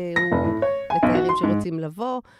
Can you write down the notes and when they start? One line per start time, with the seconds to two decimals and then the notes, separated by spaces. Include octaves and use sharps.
0.16 A#6
0.32 F1
0.44 A2
0.62 C#5
0.90 G#5
1.03 B1
1.15 F#4
1.29 C6
1.43 G#2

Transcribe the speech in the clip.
הוא לתיירים שרוצים לבוא,